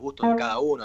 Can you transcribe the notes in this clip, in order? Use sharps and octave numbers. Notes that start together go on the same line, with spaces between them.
A#3